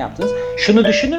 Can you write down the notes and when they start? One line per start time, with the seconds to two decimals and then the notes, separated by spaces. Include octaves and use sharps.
0.21 B4
0.84 D5 D#5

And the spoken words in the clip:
yaptınız. Şunu düşünür